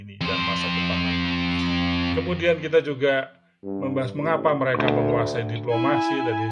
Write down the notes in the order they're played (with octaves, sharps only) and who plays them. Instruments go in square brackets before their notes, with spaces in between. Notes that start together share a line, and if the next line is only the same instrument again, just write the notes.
[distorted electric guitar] F2 C5
[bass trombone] G2
A1
D2
[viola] E4 G#5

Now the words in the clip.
ini dan masa depan nanti. Kemudian kita juga membahas mengapa mereka menguasai diplomasi, tadi